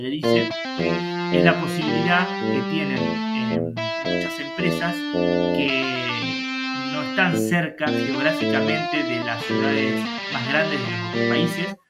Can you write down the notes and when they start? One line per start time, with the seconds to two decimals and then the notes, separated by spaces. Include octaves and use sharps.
0.24 A#2 F4
0.37 E4
0.51 E4
0.65 C4
0.78 E2 F3
1.33 F2
1.81 A3
1.87 A#2 G3
2.42 A2
2.96 E2 A3
3.50 E2
3.77 E4
4.05 F2 E4
4.60 E2 D4
5.14 F2
5.68 E4
5.82 F4
5.96 E4
6.09 D4
6.23 C4
7.32 A2
7.87 A#2 C4
8.14 D4
8.41 A2 E4
8.68 F4
8.96 E4
9.22 D4
9.41 A3
9.49 A2 G3
9.77 A3
10.05 A#3
10.18 G3
10.32 A#3
10.46 A3
10.59 G3
10.86 F3
11.13 A#2 G3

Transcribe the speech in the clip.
le dice. Es la posibilidad que tienen eh, muchas empresas que no están cerca geográficamente de las ciudades más grandes de los países,